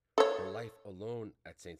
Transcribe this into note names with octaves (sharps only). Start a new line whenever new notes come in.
A4 C#5